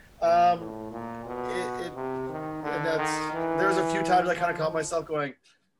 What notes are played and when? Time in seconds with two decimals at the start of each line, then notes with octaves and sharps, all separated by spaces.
0.22 A#2
0.57 A2
0.91 A#2
1.25 B2
1.94 C3
2.29 D#3
2.63 D3
2.98 D#3
3.32 E3
4.35 F3